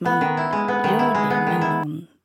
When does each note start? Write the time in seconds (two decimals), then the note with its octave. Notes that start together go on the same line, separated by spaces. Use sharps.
0.06 B3
0.21 D#3
0.37 E4
0.53 G#3
0.68 B3
0.84 D#3
0.99 E4
1.15 G#3
1.30 B3
1.47 D#3
1.61 E4